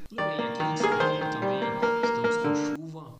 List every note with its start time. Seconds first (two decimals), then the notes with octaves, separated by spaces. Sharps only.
0.18 D#3 D5
0.39 A#3
0.60 D#3
0.80 A#3 G#4
0.92 A#4
1.00 D#3 C5
1.21 D#3
1.42 G3
1.62 A#3
1.82 A#3 A#4
2.03 A#3 A#4
2.24 A#3 A#4
2.44 D3